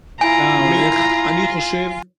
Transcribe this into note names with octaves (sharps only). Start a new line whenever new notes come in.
E4 F4 G#5 A#5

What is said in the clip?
אתה הולך... אני חושב